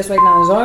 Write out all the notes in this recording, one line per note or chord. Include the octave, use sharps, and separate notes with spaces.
C6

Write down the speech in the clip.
soit dans un